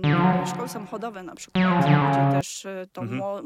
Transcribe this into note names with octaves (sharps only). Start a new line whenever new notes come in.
D3
F3
F#3
F#3
F3
C#3
D3
C#3